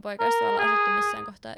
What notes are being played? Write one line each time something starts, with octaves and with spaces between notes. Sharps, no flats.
A#4
G#4